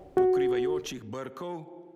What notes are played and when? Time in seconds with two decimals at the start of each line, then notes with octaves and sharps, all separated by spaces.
0.17 F#4